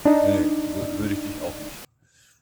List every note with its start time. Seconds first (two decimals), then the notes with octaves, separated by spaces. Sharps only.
0.05 D4 D#4